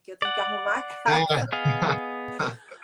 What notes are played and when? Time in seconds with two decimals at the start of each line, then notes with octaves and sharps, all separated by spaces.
0.22 D5 F#5
1.52 B3 G#4 D#5 F5